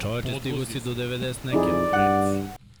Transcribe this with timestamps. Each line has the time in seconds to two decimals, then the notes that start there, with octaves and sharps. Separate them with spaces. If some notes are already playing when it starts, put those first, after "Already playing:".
1.53 F2 D#4 E4 G#4 D5
1.93 G2 F#5